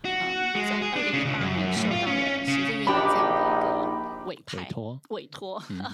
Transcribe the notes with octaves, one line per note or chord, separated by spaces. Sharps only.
F#4
G#3
G#4
D4
C#3
C#2
F#2
A2
F4
C#4
C#3
A#1 D4 D#4 G4 B5 D6